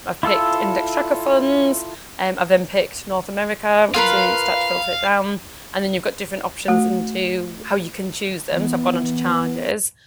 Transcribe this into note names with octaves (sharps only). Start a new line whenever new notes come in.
E4 F4 A4 E6
F4 A#4 B4 F5
A3 F#4
E3 B3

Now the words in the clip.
I've picked index tracker funds. Um, I've then picked North America to start to filter it down. And then you've got different options into how you can choose them. So I've gone on to charges.